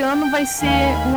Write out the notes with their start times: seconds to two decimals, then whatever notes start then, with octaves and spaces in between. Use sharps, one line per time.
0.13 G5
0.60 D#2 D#3 A3 F5 G#5 B5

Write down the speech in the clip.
ano vai ser um